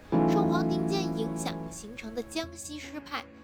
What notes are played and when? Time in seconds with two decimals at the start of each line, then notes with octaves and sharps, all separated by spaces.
0.12 E3 F#3 A3 C#4 D#4 F4